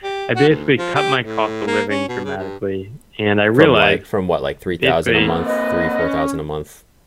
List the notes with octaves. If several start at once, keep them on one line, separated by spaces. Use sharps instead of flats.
G4
F#4
D2
F3
G4
A2
A#3
C#4
B2
C#3
G2
A#3 C4
B4 D#5
C#4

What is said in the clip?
I basically cut my cost of living dramatically, and I From realized like from what like three thousand a month, three four thousand a month